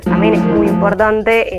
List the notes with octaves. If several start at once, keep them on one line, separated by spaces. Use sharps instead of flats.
F3
E3
F3
D#3
E3
F3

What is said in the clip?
también es muy importante